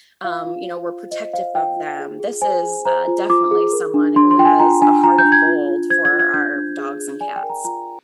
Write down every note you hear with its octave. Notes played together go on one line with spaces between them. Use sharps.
F4 F5
F4
C5
F4
C5 D#5
C5 F5
F4 G5
F4
G#4
G#4
C5 G#5
G#4
C5 A#5
F4
F4 D6
G#4
A#4
D4
D4 C6
C6
F4 G5
G#5
F4 A#5
D4 G#5
F4 A#5
G6
D4
G#6
F4
F4
C5 G#6
G#6
F4
G#6
D4 G6
D4
G#4
G#4
D5 G#5
G5
A#4
A#5
F4 A#5